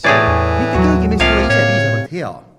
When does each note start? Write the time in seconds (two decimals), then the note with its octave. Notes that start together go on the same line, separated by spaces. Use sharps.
0.04 A2 E3 G#4 C#5 D5
0.27 E2
0.75 D#2 F#3 F#4
1.20 C2 C3 F3 A#3 F5 D6 G#6
1.50 A2 C#5